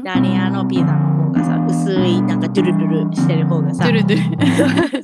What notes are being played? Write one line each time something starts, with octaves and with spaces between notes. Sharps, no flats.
B2 G3 C4
D3 F3 C4
E3 B3 D4
B2 G3 B3 D4
E3 G3 D4
D3 F3 C4
C3 E3 G3
A2 F3 C4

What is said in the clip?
イタリアのピザの方がさ薄いなんかドゥルドゥルしてる方がさドゥルドゥル。